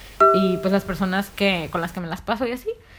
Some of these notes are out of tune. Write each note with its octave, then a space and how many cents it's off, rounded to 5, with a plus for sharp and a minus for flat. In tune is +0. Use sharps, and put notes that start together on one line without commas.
G4 +0 E5 -25 E6 +45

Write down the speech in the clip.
Y pues las personas que, con las que me las paso y así.